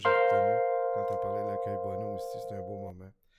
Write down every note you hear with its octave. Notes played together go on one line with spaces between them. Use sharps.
A#4 C5 F5 C6